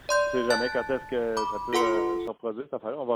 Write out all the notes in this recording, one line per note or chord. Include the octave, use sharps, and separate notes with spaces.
D5 C6 G6
A5 F#6 A6
B5 D6
F4 A4 F#5 C6 C#7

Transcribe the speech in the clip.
tu sais jamais quand est-ce que ça peut euh, se reproduire, cette affaire On va